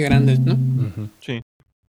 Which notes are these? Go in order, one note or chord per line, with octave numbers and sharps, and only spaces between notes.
C3 A3 B3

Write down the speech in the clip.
grandes, ¿no? Sí.